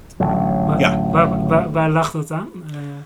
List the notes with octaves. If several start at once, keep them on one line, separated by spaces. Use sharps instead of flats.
A1 D3 F#3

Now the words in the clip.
Waar, ja. Waar, waar, waar, lag dat aan?